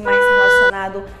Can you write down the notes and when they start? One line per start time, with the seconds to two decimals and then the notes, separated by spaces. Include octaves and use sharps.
0.07 B4